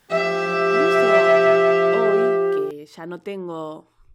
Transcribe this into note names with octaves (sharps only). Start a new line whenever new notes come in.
F3 G4 E5